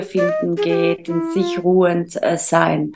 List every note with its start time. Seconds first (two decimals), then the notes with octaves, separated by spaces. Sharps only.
0.17 D5
0.29 D#5
0.57 G#4
0.68 G#4
0.74 G4
1.07 E4
1.36 F#4
1.40 F4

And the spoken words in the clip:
finden geht, in sich ruhend äh, sein.